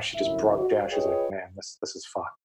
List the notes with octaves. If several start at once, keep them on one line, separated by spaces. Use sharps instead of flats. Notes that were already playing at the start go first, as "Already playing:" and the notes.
G1 C2 F#2 E4 E5
F#4
F4 G#4 B4 C#5 D#5 G5